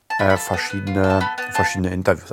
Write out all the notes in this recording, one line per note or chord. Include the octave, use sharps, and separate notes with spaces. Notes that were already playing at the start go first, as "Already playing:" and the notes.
A5
F4 B5
B5
A4 A5
B3
B3
F4
A4
A5
B3 B5
B3 A5
F4 A5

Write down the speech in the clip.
äh, verschiedene, verschiedene Interviews.